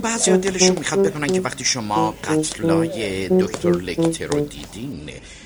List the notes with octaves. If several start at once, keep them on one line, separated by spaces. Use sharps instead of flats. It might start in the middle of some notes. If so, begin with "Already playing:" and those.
F#3
F#3
G3
F#3
E3
D#3
E3
F#3
F3
E3
D3